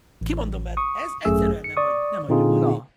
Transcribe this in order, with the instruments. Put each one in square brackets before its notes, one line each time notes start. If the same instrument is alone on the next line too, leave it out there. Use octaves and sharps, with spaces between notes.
[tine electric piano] A1
C#6 D#6
G#1 F#2 A3 G#4 E6
C#7
D5 C#6 D#6
A#2 D3 C4 D#4 F4 G#4